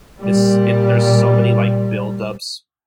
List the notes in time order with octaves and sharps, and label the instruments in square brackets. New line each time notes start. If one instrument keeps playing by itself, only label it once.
[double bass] A#2 G3